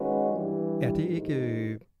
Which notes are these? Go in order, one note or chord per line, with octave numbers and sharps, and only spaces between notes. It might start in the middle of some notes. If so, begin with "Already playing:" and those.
Already playing: D#3 G#3 C#4 F#4 B4
G2 E3 G3
A1 G#2 D#3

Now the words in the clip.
Er det ikke øh,